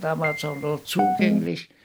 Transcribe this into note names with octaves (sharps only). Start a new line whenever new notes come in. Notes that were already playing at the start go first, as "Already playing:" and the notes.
C7
F#5
G#3